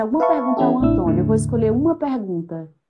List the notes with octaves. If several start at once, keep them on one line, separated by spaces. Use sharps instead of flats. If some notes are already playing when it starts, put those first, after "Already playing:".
B4 E5 F5 A5 C#6
E3 C#4 E4 G4 A4
A1 A2 C3 D4 E4 E6
E2 A2 D3 A3